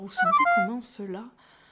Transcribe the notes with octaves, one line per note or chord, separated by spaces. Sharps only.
F#5
E5
D6
C6
F5